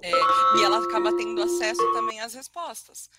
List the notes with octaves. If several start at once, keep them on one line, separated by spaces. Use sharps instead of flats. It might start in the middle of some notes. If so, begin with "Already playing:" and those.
C5 E6
C#6
E6
F4
F4
F4
A#4 C#6